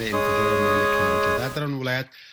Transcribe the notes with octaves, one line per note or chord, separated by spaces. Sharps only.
G#3 G#4 C#5 D#6